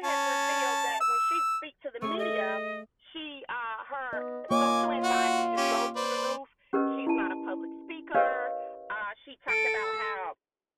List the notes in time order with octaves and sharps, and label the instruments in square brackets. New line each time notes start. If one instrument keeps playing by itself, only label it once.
[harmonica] C#4 A5
E6
[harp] A3 G#4 [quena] C#6
[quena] D#5
[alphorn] B3 [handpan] D#5
[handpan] A#3 C#5 D#5 [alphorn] F4 [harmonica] G#5 D6
[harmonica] F#4 F#5
C#4 G4
B4 C5 D5
[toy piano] C#4 G4 A#4 B4 D#5
E4 A5
G4 A#4 B4 C#5 D#5 F5
[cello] A4 [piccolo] D7
[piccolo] E6